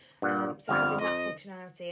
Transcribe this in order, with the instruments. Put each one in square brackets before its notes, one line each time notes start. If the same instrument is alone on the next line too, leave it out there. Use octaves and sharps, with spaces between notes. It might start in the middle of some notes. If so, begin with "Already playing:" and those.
[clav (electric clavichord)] G2 A#2 F#5
[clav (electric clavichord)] G1 F2 G3 [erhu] F6
[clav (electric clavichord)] F2 [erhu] D#5